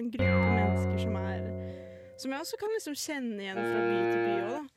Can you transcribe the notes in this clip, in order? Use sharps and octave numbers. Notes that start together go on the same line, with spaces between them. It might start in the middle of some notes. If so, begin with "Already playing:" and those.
F#2 C5 C7
A#2